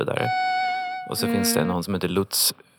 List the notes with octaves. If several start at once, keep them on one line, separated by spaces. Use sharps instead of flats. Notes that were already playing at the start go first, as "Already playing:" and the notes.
F#5
A#3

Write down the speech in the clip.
vidare. Och så finns det någon som heter Lutz